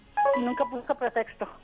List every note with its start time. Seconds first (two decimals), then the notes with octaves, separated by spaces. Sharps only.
0.17 G#5
0.25 C#5
0.34 B5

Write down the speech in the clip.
nunca puso pretexto.